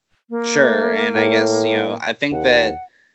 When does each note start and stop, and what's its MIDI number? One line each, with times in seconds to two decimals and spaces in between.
0.30 1.96 58
0.64 1.03 57
1.15 1.94 45
2.32 2.71 39
2.32 2.84 78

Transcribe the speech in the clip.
Sure, and I guess you know I think that